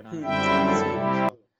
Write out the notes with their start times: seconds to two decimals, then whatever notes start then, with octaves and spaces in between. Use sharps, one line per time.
0.23 F#2 D3 G3 C4 E4 E5 G5
0.56 A4
0.89 C3 G3 C4 E4 G4